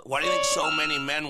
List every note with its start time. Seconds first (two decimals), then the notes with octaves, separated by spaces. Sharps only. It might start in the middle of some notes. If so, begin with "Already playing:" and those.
0.23 C#5 D5
0.64 E6 F6